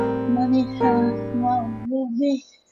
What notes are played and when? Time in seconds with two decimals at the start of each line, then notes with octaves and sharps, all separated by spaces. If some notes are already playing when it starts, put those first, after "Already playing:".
Already playing: A2 G3 C4 A#4 A#5
0.80 A2 G3 D4 A#4 A#5